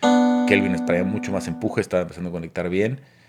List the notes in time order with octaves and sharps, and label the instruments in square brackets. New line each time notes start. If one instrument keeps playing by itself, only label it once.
[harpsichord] B3 D4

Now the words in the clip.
Kelvin traía mucho más empuje, estaba empezando a conectar bien,